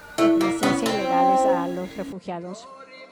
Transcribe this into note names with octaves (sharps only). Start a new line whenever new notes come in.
A3 E4
A#3
B3 C#4
C4